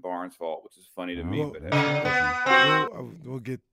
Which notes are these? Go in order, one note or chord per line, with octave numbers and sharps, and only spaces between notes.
C#3
B3
C4 F#4